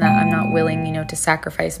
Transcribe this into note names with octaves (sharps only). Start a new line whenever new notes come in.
A#2 G#3 G5 D#7